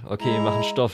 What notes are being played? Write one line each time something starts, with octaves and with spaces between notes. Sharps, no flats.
G#3 E4 A#5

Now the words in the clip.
Okay, wir machen Stoff.